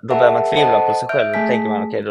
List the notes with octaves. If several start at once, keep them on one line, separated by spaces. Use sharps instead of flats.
G#4 A#4 E5 F#5 A5
A4 C5 D#5 F#5 A5
E5 F6 G6 D7
A3 G#4 G#5 A5 B6